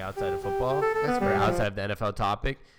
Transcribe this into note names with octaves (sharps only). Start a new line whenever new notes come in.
G4
G4
G4
A4
A4
B3
G3
G3
F3